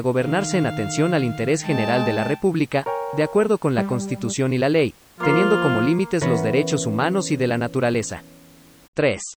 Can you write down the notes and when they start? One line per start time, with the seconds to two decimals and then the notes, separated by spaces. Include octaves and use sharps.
0.20 D3 D#3 F5
1.62 G#3 G5 A5
2.86 A#4 C#5 G5 G#5
3.78 G3
5.20 F3 A#3 F4 C6
6.21 E3 B3 C#4 A#4 B4 C#5